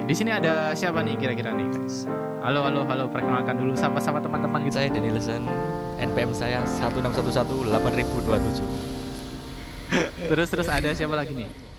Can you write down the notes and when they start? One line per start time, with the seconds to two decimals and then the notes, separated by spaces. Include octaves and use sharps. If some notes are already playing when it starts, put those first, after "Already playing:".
Already playing: A#2 G3 D4 A4
0.37 D#3 G3 A#3 D#4
0.93 A2 G3 A#3
1.50 C3 G3 C4 G4
2.07 D#3 A3 C4 D#4 A4
2.63 D#3 A#3 D4
3.20 A#2 G3 C4 G4
3.76 A#2 G3 C4
4.33 A#2 G3 A#3
4.89 D#2 D3 G3 D4
5.45 D3 F3 A3
6.01 G2 D3 F3 A3
6.58 D2 C3 F3
7.14 D#3 G3 A#3
7.70 C3 F3 A3 D4 F4
8.27 C3 G3 A#3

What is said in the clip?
Di sini ada siapa nih kira-kira nih guys? Halo, halo, halo. Perkenalkan dulu sapa-sapa teman-teman gitu. Saya Danny Lesen, NPM saya 1611 8027. Terus terus ada siapa lagi nih?